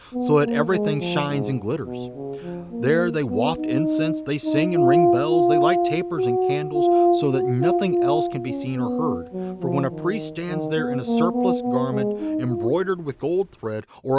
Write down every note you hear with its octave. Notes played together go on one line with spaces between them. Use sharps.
B3
A#3
G#3
F3
G#2
B2
C#3
F3
A#3
B3
D#4
D#4
F4
F4
F#4
F4
F#4
F4
F4
C#4
B3
F#3
F3
D#3
D#3
B3
A#3
B3
B3
G#3
D#4
F4